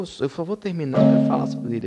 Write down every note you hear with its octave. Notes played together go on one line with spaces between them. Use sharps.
D3 G3 A3 C4 C#5 D#5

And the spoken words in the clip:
eu só vou terminar, só quero falar sobre ele